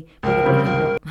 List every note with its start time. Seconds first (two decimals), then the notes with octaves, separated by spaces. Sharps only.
0.23 C#2 A#4
0.43 C#3 G3 C4
0.64 C#2 A#4